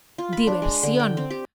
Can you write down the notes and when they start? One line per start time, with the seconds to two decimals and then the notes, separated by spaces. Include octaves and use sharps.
0.18 F4
0.33 B5
0.47 D4
0.62 G#3
0.83 D3
0.99 G5
1.17 C4
1.30 G4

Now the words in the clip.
diversión,